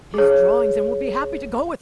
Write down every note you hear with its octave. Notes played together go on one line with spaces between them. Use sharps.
G#4 C#5